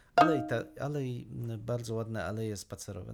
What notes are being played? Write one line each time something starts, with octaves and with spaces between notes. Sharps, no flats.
D#4 F5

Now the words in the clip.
ale i, ta, ale i bardzo ładne aleje spacerowe.